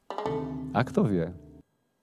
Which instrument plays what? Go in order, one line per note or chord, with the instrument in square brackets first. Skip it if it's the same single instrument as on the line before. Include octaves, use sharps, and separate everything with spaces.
[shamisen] G3
G#3
[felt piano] D2 C3 D#3 [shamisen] A3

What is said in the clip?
A kto wie?